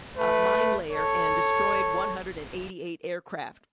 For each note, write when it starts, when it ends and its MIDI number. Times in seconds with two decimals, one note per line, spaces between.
0.17 0.76 57
0.17 0.76 71
0.91 2.16 69
0.91 2.16 73